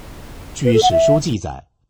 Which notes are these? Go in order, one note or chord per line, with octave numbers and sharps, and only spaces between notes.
B4
A4
F#5
E5